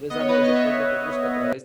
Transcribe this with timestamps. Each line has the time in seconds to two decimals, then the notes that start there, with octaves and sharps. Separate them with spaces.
0.10 B3 D#5
0.20 C#5
0.28 B3 B4 D#5
0.44 D#5
0.55 B3 C#5 E5